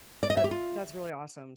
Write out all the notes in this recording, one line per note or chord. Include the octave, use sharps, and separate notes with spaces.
D5
D#5
E5
G4
F4